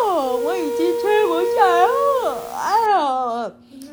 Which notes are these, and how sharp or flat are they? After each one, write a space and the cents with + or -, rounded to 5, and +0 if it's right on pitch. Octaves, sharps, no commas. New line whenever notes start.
A#4 +25